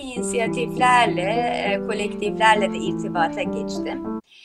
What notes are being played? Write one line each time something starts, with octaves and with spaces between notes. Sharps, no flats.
G3
E3
A1
E3
B3
G3
A3
F3
A3
E3
D4
G3
E4
A3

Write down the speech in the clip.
inisiyatiflerle, e, kolektiflerle de irtibata geçtim.